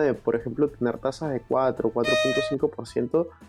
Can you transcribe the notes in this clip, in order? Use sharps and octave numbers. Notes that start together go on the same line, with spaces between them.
D#5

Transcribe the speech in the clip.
de, por ejemplo, tener tasas de 4, 4.5%